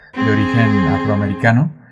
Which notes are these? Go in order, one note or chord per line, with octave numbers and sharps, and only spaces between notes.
C4 G#4